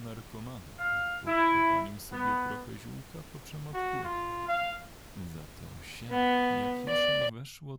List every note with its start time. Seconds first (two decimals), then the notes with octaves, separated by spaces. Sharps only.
0.79 F5
1.26 E4
2.12 B3
3.74 F#4
4.04 F4
4.49 F5
6.11 B3
6.87 D5